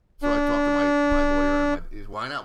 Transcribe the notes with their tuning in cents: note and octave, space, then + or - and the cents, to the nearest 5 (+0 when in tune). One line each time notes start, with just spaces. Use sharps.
D4 -25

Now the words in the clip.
So I talked to my, my lawyer and my why not?